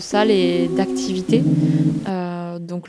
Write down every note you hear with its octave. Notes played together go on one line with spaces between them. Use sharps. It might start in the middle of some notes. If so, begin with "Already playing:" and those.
C4 F#4
D3 E3 A3 C4 D4 D#4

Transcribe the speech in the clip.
salle et d'activité. donc